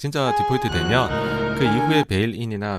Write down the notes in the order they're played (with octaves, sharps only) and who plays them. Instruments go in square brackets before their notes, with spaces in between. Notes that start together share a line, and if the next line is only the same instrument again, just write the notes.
[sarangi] G#4 [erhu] G#5
[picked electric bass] D#2 F3 [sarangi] F#4 [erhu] F#6
[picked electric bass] C#2 A2 [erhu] D#4 [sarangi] A#4
[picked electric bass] D3 [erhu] G#5